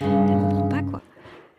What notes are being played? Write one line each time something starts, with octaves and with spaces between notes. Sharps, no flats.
G2 C#3